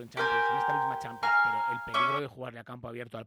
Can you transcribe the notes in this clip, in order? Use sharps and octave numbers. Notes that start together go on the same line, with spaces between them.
G4 A#4 C5 G#5
F5 G#5 A#5 F6
C#4 E5 D6